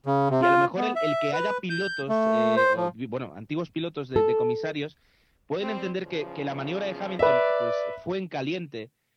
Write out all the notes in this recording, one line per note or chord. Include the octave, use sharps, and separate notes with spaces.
C#3
C3
F4
B3
E5
B4
G6
A3
C5
F3
A4
G3 C4
E2 C#3 F3
B4 D5 E5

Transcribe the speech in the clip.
Y a lo mejor el, el que haya pilotos, eh, o, bueno, antiguos pilotos de, comisarios, pueden entender que, que, la maniobra de Hamilton pues fue en caliente